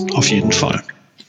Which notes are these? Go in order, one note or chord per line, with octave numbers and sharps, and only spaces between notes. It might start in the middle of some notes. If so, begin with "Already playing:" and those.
Already playing: G3 F#4
G4
C#3
A4
F#2
A4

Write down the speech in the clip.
Auf jeden Fall.